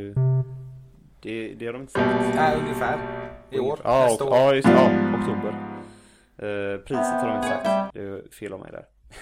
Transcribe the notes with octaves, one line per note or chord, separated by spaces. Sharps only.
C3
A#1 B2 G3
G#2 F3 G3 B3 F4
C3 B3
G#4 C#5
G3 E5 G5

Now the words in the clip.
ju, det, det har de inte sagt. Nej, ungefär. I år. Ja, nästa år. ja, just, ja oktober. Eh, priset har de inte sagt. Det är fel av mig där.